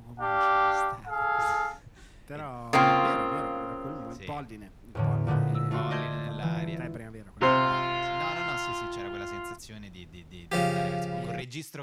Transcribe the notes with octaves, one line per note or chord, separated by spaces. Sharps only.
D4 G4 F5
G#4 A4 F5
C#3 A#3 C4 F4
E2 A2 D3
A#2 D3 G#3 B3
E6
A3 F4 F#4
D5 D#5 A5 C6 G6 G#6
E3
C3 F4 C5
C#3 F3 G4